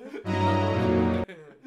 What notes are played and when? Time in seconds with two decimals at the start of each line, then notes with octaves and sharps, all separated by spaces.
0.24 G2 F#3 E4 D#5 A#5
0.71 F2 A#2 F#3 A#3 D#4